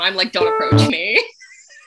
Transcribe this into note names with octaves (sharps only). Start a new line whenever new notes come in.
A4
A2 D4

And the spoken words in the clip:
I'm like, don't approach me.